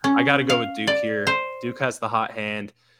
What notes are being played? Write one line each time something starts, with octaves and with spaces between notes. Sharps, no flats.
C#4
F5
D5
C5